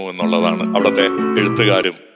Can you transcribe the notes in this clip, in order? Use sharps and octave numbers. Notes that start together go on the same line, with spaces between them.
A3
F#3
A3
C#4 G4 B4
C#4 F#4 A4
A3 F#4 A4
B2 E4 G4
B2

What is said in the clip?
എന്നുള്ളതാണ് അവിടുത്തെ എഴുത്തുകാരും